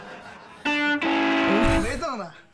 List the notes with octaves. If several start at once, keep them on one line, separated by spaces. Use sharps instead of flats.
D4
C#4 E4